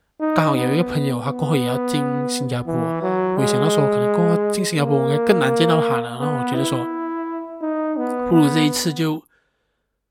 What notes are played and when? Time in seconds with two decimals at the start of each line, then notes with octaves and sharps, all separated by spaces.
0.20 D#4
0.55 B3
1.25 B3
2.67 E3
3.02 F#3
3.37 G#3
4.79 A#3
6.21 B3
6.55 E4
7.62 D#4
7.97 B3
8.33 B3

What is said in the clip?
刚好有一个朋友，他过后也要进新加坡。我也想到说，可能过后进新加坡，我应该更难见到他了。然后我觉得说，不如这一次就